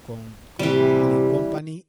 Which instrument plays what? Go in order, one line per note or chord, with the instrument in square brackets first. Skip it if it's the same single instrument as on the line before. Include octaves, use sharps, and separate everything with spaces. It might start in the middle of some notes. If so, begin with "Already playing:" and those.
[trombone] C3 [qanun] E3 G3